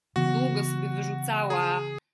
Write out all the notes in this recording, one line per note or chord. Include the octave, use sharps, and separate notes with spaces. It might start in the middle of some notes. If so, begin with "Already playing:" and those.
C#3 E3 B3 F#4
G#4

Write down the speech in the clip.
długo sobie wyrzucała